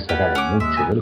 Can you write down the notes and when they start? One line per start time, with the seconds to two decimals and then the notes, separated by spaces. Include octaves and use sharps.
0.09 F4 G4 B4 F#5 G#6
0.35 C#4 D6
0.60 D#2 G#3 E5
0.77 B2 D#3 B3 G#5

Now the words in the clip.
sacado mucho del